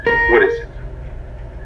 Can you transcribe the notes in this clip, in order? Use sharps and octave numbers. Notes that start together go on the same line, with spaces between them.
A#4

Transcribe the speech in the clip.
What is it?